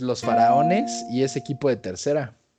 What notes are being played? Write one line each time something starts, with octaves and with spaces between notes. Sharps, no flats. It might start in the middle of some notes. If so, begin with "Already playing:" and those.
A#3 F4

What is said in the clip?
los faraones y ese equipo de tercera.